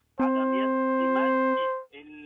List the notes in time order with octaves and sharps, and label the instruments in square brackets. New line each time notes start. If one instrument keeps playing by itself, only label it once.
[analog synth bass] C4 [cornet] C5